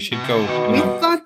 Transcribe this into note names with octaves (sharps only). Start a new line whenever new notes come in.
B2
C3
D3
B2 D#3
G3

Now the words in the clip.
should go. You we know. thought